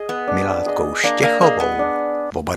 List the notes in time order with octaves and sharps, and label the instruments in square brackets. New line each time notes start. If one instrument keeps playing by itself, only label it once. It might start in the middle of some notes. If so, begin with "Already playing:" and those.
Already playing: [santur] G#4 D#5
[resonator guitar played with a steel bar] B3
[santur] D4
G#4 D#5
[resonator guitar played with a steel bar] A#3 [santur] D4
[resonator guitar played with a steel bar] A#3
[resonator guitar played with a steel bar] A#3 [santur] G#4 D#5
[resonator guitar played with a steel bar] B3
[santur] D4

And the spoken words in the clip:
Milátkou Štěchovou, oba